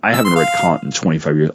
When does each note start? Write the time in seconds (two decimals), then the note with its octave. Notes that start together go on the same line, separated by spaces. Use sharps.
0.14 E6
0.24 C6
0.35 F5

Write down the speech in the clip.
I haven't read Kant in 25 years.